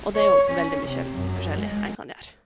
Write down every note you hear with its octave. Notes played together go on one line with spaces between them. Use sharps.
C#5
C#4
C3
F#2
G#3